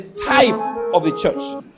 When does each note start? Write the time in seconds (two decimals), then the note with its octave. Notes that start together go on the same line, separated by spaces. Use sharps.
0.15 G#4
0.29 C4
0.45 A3
0.58 G#5
0.74 A#4
1.02 G#4
1.34 C#4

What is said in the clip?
type of the church.